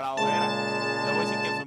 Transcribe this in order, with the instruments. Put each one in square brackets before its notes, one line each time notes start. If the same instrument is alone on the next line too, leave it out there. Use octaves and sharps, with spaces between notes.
[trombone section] A#2 C#3 G#3 [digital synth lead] A5